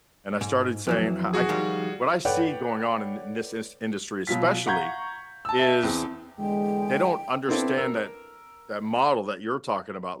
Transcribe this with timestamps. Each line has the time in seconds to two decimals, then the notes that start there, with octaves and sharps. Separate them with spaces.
0.41 G#2
0.87 F2 E3 F#3
1.34 F#4 G#4
1.49 D#3 F3 G3
2.25 A4 B4 C#5 D5 F#5 G5
4.27 B2 F#3 F4 B6
4.66 F5 F#5 A#5 C#6 G6 G#6
5.45 A5 E6
5.59 E5 A5
5.83 E2 C4 G#4
6.38 E2 D3 G#3 G5
7.48 B3 C4 D4 E4 A4 D5
7.77 A#4 A#5 E6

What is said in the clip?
And I started saying, I, what I see going on in, in this industry, especially, is they don't understand that that model that you're talking about.